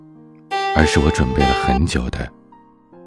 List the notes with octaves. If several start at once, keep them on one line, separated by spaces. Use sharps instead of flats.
G4
A4
G4